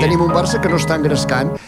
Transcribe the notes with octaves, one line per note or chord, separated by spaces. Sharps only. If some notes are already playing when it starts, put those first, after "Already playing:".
Already playing: D#2 A#5
B5
C#3 G#3 C#4 D#6
G#6
D#2 B6
C#3 G#3 C#4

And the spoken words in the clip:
tenim un Barça que no està engrescant.